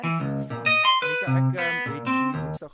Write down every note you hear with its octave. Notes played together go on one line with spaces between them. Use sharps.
E3
C#2
A#2
D#5
C6
B4
C3
B3
A#2
C4
D#2